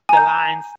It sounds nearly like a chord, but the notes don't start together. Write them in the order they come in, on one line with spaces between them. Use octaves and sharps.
G#5 A#5 G6